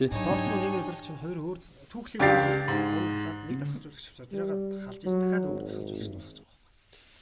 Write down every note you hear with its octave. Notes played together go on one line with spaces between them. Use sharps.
G#2 F#3 D4 D#4 G4 C#5 G#5
C#2 D4 G4 F5 A6 C7
G#2
G3
F#3
G#1